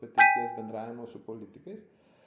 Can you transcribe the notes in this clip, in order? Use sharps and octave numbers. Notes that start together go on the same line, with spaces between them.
G5 G#5 G6 B6 D#7